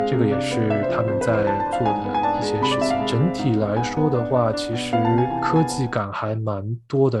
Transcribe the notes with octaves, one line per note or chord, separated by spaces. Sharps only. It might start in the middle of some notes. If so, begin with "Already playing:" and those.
Already playing: G#3 C4 F5
C3
D4
B3
D4 E5
C5
F3
C5
F2 C5
B4
E3
C5
D4 A5
A5
D4
F5
G#2 G#5
B3
G#5
D4 A5
G#3
C3 B5
D5
C3 E5
F5
G#3
C4
G#2
B3
B3 G#5
B3
D4
D4
D4
B2
B3 F5
A5
C3
G#5
E3 G#5
A5
B3
G#5
B3